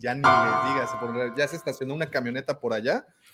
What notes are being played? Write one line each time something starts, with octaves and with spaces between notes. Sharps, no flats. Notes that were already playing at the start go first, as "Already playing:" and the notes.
E5 F#5 C6 D6 F6